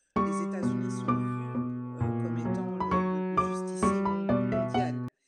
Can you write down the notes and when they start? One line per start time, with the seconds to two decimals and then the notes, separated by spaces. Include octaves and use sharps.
0.16 G3 C#6
0.63 B2
1.08 B2 D6
1.55 B2
2.00 A#2
2.45 F#3
2.80 B5
2.91 F#3 C#6
3.37 F#3 D6
3.83 G3 C#6
4.05 B5
4.29 B2 D5
4.52 E5
4.74 B2 F#5